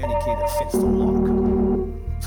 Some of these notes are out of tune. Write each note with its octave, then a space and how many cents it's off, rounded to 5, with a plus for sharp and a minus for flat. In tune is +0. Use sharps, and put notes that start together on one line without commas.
D5 +0 A#5 -20
G3 +15 A#3 +0 F#4 +25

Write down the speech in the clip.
only key that fits the lock. It's